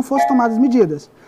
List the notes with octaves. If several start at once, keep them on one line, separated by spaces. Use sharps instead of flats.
D#5 F5 G#5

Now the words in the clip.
fossem tomadas medidas.